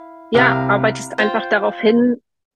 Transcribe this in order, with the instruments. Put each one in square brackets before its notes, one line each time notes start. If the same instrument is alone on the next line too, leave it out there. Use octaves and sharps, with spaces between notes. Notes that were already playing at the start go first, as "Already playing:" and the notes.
Already playing: [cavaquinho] E4 F5
[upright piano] C2 C3 [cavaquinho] E4 A#4 F5
[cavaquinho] F4 C5 G5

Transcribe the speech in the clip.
ja, arbeitest einfach darauf hin,